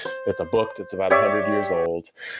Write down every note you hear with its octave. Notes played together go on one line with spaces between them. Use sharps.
C5
G4 C#5 D5 E5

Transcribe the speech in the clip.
It's a book that's about 100 years old.